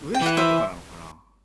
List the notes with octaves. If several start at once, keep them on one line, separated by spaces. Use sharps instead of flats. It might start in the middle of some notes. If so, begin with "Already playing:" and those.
G5
E3 F#5
C5 E5